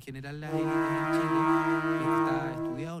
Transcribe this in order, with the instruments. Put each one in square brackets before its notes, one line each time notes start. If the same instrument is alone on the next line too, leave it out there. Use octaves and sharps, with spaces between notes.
[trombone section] D#3 [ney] E4